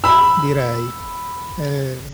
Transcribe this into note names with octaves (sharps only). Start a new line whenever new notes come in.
B5 E6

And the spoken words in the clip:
direi. È